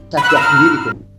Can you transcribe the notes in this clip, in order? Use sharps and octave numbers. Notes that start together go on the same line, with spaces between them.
B5
F#6
E6
A#5
F6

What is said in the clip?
saya buat sendiri Bung